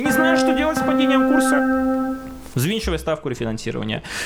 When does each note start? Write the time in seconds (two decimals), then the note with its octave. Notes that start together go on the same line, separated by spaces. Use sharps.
0.06 C4
0.77 C4